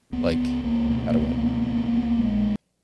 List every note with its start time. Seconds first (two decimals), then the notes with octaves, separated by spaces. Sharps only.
0.12 C#2 B3
0.39 C#2
0.64 C#2 A#3
0.89 B2 A#3
0.98 B3
1.05 A#3
1.14 C#2 B3
1.22 A#3
1.29 B3
1.37 A#3
1.41 B2
1.46 B3
1.53 A#3
1.62 B3
1.67 C#2 A#3
1.77 B3
1.86 A#3
1.92 C#2 B3
2.02 A#3
2.18 A#1 G#3